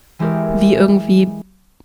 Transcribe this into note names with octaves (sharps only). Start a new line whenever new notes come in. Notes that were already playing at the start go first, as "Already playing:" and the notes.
E3 G#3 E4 G4 A#4